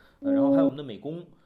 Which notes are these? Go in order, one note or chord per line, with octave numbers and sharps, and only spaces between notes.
C#4